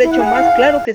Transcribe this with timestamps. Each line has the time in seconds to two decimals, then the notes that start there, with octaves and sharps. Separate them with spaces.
0.04 E4
0.11 F#5
0.18 G#4
0.26 F#5
0.33 F5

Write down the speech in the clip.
hecho más? Claro que